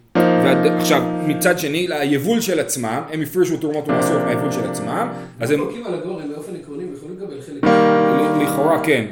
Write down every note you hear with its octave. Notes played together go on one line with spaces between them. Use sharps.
F3 A#3 D#4
C3 F3 A#3 D4
D#3 G3 A#3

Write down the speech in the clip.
ועד, עכשיו מצד שני ליבול של עצמם הם הפרישו תרומות ומעשרות מהיבול של עצמם אז הם חולקים על הגורן באופן עקרוני ויכולים לקבל חלק אחד לכאורה כן.